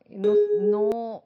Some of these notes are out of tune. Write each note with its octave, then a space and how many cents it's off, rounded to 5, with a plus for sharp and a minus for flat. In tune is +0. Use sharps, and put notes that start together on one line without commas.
G#4 +0